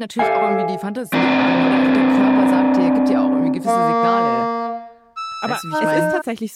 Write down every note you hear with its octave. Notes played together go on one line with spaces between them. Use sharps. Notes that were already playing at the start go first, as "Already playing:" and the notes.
G4 A4 D5 E5 F5 G#5
C4 D4 F#4 A#4
A#3
E6
D#4